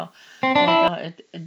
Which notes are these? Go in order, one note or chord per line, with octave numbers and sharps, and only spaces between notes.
C4
D4
E4